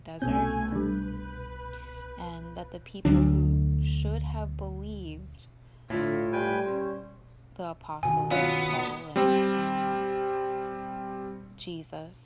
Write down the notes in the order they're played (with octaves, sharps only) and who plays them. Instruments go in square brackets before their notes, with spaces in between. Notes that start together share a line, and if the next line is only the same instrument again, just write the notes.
[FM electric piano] C2 B2 G6 [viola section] A3 G#5 [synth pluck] C4 C#4
[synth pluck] G3 D4 [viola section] B4
[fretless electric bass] D2 F#3 D4
[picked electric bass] A2 [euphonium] D3 [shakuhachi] F4
[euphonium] G3 [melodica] B4 G5 G#5
[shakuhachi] C#4 [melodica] C5
[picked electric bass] G2 B2 D#3 [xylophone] G#5
[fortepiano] F#3 C#4 F4 [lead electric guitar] B3
[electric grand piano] G3 C4